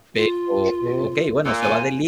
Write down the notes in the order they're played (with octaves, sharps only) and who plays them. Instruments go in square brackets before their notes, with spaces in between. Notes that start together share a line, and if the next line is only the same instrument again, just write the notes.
[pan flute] F4
[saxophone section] A#2 [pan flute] E6
[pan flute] G#5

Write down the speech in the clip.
Pero, ok, bueno, se va de